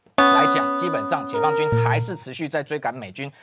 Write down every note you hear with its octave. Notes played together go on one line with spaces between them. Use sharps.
B3 C#4 C#5
A#4
A#2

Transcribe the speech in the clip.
来讲，基本上解放军还是持续在追赶美军。